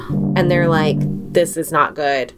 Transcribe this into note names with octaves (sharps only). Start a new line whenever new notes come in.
D3 G3 A#3
D3 G3 A#3
D3 G3 A#3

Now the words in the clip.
and they're like, this is not good.